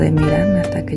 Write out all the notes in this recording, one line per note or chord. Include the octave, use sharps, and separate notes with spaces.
A#4
G4
D5